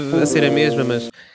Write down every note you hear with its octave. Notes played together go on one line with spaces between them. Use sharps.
E3
D3
C3
A#2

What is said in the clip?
a ser a mesma, mas